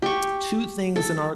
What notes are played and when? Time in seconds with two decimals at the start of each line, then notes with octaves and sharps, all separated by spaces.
0.02 G4 C#6
0.96 A4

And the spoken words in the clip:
Two things in our